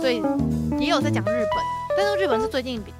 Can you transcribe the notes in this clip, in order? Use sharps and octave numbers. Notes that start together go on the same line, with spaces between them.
C#4
D#2
D4
A2
D#5
B5
D5
A4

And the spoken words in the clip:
所以也有在讲日本，但是日本是最近